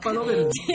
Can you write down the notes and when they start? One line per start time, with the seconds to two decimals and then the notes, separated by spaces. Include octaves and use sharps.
0.06 B4
0.14 E2 C3 D#3 G3 A#3 A#4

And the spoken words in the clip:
カッパノベルで